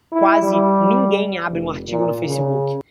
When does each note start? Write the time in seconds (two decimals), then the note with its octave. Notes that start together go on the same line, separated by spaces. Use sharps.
0.12 E4
0.42 G3
1.51 F1
1.89 A#2
2.26 C#3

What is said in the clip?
quase ninguém abre um artigo no Facebook.